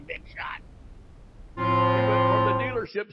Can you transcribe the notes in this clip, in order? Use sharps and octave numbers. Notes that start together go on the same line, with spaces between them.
A2 F3 C4 F4